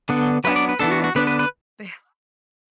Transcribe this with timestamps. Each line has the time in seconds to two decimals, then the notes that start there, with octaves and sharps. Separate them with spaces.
0.09 D3 B3 D4
0.44 F#3 B3 D4 B4
0.56 D5
0.69 B4
0.79 E3 B3 D4 A4
0.91 F#4
1.04 F#4
1.15 D3 B3 D4 B4
1.27 B4
1.39 B4